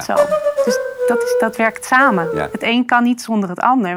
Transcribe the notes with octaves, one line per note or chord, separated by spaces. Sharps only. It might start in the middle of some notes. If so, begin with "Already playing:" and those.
D5
D#5
D5
C#5
B4
C5
B4
A#4
B4
C#5
C5
B4
A#4
A4